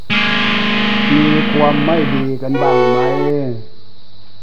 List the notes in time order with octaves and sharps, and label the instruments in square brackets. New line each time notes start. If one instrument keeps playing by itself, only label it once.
[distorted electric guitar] G#3 A#3
[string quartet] F#4 A4 [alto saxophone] B4